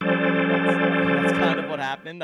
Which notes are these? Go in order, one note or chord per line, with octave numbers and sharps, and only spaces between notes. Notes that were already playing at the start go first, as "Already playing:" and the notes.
F3 G3 C#4 A4 C5 D5